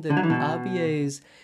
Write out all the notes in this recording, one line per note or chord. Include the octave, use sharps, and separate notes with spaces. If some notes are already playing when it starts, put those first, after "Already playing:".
D3
F#3
E3
B2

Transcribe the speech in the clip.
The RBA's